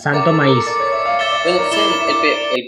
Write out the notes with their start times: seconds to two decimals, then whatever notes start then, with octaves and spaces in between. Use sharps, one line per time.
0.13 A#4 D6 A6 C#7
0.31 A4
0.48 A#4
0.67 D5 D6 A6 C#7
0.80 C#5
0.92 E5
1.05 F5
1.19 E5 D6 A6 E7 G7
1.32 D5
1.46 C#5
1.58 A#4
1.71 E4 D6 A6 E7 G7
1.90 A#4
2.00 E5
2.07 D5
2.25 A6 D7 F7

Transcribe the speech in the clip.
santo maíz. Bueno, entonces el, el, peo, el